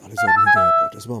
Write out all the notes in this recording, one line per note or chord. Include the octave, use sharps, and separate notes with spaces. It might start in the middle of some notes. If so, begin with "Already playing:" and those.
F5
A5
E6
G#5
E5